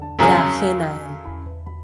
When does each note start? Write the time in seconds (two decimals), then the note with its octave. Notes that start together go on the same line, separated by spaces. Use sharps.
0.19 F#2 C#3 F#3 G#4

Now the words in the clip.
era ajena a él